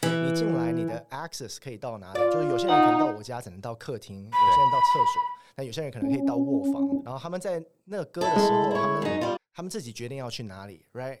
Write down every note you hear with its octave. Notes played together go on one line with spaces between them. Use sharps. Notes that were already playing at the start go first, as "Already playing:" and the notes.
E3
F4 D5
D#4 F#5
B5
C#4
E4 A4
G#3
E4 C#5
F#2 D#4
G3 F4